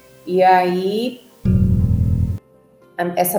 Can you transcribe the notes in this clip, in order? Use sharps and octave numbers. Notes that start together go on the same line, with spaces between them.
E1 F#2 A2 F#3